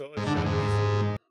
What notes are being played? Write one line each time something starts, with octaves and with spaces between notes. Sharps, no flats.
G#2
D3
E2
G#2